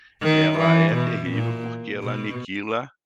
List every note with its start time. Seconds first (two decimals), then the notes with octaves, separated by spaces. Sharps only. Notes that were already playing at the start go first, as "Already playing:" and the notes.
0.23 D#3
0.59 E3
0.94 B2
1.30 A#2
2.02 B2